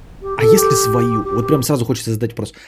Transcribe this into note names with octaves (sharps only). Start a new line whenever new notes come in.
G4
A4
G4
G4
G4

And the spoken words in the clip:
а если свою? Вот прям сразу хочется задать вопрос.